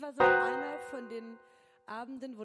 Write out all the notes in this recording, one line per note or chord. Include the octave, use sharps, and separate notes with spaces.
F#4 B4 C5 G5 A#5 D#6